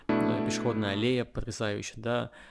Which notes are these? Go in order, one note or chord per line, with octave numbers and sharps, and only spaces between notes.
B2 A3 D4 E4